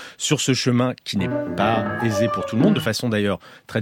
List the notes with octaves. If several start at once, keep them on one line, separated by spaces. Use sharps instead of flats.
B2
D4
F2
A#1
G#2
A1
G#5
D5
D6
C#5
D#3
F#7